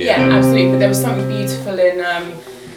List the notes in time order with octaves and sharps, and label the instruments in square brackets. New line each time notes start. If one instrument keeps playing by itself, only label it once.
[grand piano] C3 C4 D7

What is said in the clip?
yeah, Yeah, absolutely. But there was something beautiful in um,